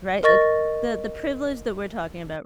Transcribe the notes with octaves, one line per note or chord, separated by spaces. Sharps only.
A#4 D#5 C#6 A6 A#6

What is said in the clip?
right? Like the the privilege that we're talking about